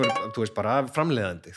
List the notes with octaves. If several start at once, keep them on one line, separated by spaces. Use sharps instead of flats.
C#5
G5
C#5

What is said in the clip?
og veru, þú veist, bara framleiðandi,